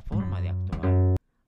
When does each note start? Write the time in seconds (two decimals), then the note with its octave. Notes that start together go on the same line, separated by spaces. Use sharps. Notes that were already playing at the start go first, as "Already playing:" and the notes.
0.12 G#2
0.19 F#2
0.72 E2
0.83 F#2